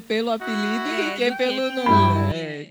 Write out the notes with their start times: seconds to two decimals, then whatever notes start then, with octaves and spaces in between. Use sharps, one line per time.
0.40 E4 F#4
1.30 G5
1.86 G2 E4 B5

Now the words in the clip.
pelo apelido é, do que do pelo que nome. nome né?